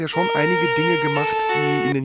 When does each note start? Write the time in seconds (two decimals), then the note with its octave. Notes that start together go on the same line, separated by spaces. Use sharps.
0.14 A#4
1.15 A4
1.49 F#4